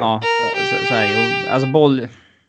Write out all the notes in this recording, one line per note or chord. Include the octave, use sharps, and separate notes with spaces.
A#4
G4